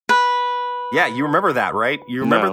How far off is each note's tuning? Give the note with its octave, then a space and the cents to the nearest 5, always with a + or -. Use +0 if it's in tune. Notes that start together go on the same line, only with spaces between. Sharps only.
B4 -10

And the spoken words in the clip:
Yeah, you remember that, right? You remember No.